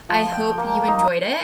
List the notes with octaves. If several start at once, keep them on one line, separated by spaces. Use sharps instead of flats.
F3
G5
A#3
D#4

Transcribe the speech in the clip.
I hope you enjoyed it.